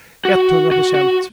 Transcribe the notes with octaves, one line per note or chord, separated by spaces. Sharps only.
F#4
F#4
F#4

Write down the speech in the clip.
100%